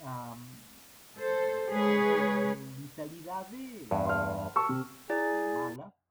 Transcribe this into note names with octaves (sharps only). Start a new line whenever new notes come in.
A4 C5
G#3 G#4 B4 C#5
E2 G2
C6 F6
A5 C#6 E6
C3
E4 G#4 D5 A6